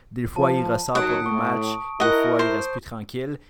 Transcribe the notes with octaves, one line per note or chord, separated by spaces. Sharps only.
F3 A5
D#3 F#3 F#5 D#6 D7
A2 C#6
E4 A#4 D#5 F#5
C5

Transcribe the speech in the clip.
Des fois il ressort pour des matchs, des fois il reste plus tranquille.